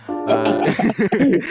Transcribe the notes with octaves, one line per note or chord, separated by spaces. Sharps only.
D4 F4
E4 G4
D4 F4